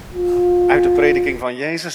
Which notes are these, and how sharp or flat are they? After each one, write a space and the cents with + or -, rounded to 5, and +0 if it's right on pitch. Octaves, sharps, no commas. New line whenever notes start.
F4 +25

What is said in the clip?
Uit de prediking van Jezus.